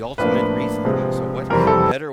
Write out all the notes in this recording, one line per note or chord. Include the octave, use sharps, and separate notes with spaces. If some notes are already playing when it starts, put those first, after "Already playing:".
A2 F3 A#3 D4 B4
C3 F3 G#3
F2 C3 E3 G3 C4 A#4
A4